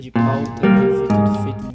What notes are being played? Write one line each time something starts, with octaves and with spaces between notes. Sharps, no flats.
A#2
G3 A#3
G#2